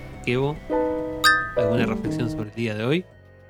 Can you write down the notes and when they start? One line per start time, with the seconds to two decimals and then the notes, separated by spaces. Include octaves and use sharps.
0.70 D#4 B4 A5
1.24 D#6 G6 A6
1.56 B4 D5 E5
1.77 G3 A3
2.06 D#3